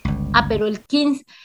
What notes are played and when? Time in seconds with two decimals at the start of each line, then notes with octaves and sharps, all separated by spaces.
0.05 G1 C#2